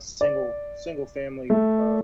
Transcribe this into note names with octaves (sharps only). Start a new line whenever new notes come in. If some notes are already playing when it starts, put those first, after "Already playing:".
D5
A3